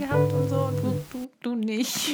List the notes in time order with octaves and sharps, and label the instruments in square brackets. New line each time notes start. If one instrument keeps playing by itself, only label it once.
[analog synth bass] G#2 [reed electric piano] D3 B4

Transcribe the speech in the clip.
gehabt und so und du, du, du nicht.